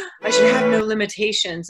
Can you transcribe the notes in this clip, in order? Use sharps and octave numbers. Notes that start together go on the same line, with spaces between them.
E3 A3 C#4 B4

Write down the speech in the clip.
i should have no limitations.